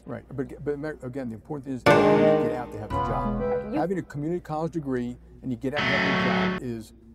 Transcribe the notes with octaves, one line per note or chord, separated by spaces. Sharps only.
A#2 D#3 G#3 D4 C5
E1 C#3 B3 C#4 F4 B5
G#3
B4 E5 G5
F#3 A3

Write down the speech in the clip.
Right. But, but again, the important thing is that when they get out, they have the job. You, Having a community college degree and you get out and you have no job is